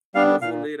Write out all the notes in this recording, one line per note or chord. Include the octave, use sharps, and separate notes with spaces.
G3 B3 D4 F5
A#2 F5